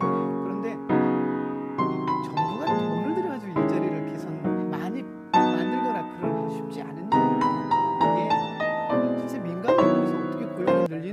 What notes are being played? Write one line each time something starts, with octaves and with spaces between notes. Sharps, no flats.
C#3 F#3 A#3 C#4 C#6
C#3 F#3 B3 D#4
C3 D#3 F#3 C6
B5
A5
A#2 F3 G#3 A5
D#3 G#3 C#4 E4
F#3 A#3 D#4
F#3 B3 D#4 A5
C#3 E3 A3
C3 D#3 G#3 B3 A#5
B5
A#5
E3 A3 D4 A#5
A5
D#5
B2 G#3 C4 E4 D5
C5
D#3 F#3 B3 E4 C#5
F3 A#3 C#4 F4 C5